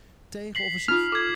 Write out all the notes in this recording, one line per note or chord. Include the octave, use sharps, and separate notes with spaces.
B6 C7 F#7
D#4 F4 D#6 F6
A4 D6 G#6